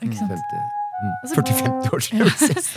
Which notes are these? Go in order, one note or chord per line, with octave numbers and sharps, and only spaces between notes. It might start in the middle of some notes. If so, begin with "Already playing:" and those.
G#5
F#5
C4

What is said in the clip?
50, mm, Altså- 40-50 år siden jeg gjorde det sist.